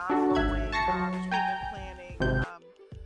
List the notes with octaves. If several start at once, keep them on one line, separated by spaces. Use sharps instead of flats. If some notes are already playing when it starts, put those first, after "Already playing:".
D4 F#4 A4
G#1 E5 F#6 G#6
A5 C#6 A#6 C7 C#7
F#3
G5 G#5 A#5 G6
G#1 C3 G6